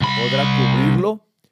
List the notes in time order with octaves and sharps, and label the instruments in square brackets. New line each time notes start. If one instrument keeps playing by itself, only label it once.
[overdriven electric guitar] C2 B5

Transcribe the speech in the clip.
Podrá cubrirlo